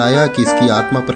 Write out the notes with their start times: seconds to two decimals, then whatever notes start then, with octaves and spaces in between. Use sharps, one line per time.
0.03 G4
0.13 A#4
0.25 B4
0.35 C#5
0.46 A#3 D4 D5
0.66 D2
0.76 G4 G5
0.85 D2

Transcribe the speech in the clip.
आया कि इसकी आत्मा पर